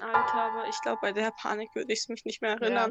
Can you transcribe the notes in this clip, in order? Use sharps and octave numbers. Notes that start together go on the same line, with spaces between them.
G#5 A5 B5 D6 F6